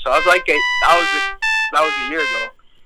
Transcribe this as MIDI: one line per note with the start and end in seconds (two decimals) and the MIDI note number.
0.15 0.39 72
0.55 0.86 83
0.87 1.31 67
1.42 1.67 81
1.82 2.10 68
2.19 2.45 72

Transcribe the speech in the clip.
So I was like, that was that was a year ago.